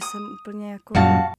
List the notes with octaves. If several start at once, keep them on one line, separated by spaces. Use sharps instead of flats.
D#6
F#2 A#2 G3 F#4 F5 A5